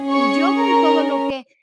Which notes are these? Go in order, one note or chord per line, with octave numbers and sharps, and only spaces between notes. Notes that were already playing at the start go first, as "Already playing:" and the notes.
Already playing: C#4 G#4
C#5 C#6
A#4 A#5